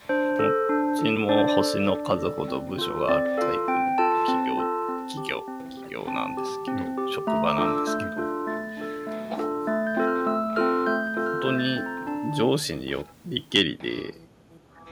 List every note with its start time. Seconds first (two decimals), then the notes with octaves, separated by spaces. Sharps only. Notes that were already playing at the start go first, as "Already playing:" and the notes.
0.09 D4 C5
0.39 A4
0.69 D4
0.99 A4
1.29 D4 D5
1.38 C5
1.48 D5
1.58 A4 D5
1.88 D4
2.19 A4
2.48 C4
2.78 F4 A4
3.08 C4 D5
3.38 F4 A4 F5
3.68 C4 G5
3.98 F4 A4 A5
4.28 C4 A5
4.57 F4 A4
4.88 C4
5.17 G4
5.48 C4
5.77 G4
6.07 C4 A5
6.37 G4
6.67 C4
6.98 G4
7.27 A3 A#5
7.48 D6
7.58 D4 F4 A4
7.67 E6
7.87 A3 G6
8.17 D4 F4 A4
8.47 A3 A6
8.77 D4 F4 A4
9.07 A3
9.37 D4 F4 A4
9.67 A3 A6
9.87 G6
9.97 C4 F4 A4
10.07 F6
10.26 A3 E6
10.56 C4 F4 A4 F6
10.86 A3 G6
11.07 G6
11.17 C4 F4 A4
11.26 F6
11.46 A3 G6
11.58 A6
11.66 G6
11.76 C4 F4 A4
11.86 A#5
12.07 D4 A5